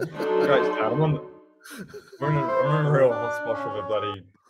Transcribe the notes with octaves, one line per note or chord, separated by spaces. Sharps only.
F#3 D4 D#4 A4 C6
E4
C5
D4
B2
D4
C#4
C#5
G#4